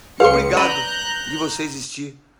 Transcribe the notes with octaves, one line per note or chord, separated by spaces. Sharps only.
C#2 B4 F5 C6 C#7
D5 A#5 B5 F#6 G6 D#7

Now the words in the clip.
E obrigado de você existir.